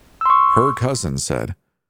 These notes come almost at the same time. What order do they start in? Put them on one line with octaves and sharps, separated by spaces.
E6 C6 C#6